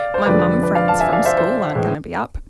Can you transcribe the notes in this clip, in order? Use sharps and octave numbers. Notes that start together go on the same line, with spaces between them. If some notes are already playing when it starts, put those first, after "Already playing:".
Already playing: D5 F5
C5
F1 F2 D3 F3 G#3 B4 D5
B4
B4 D5
D5 F5
F5 A5
E5 G#5
D5 F5
C5 E5
C5
A2 E3 G#3